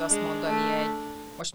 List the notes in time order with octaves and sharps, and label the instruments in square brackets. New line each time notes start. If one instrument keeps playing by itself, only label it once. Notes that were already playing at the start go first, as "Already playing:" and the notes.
Already playing: [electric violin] D4
[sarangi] G#3
A3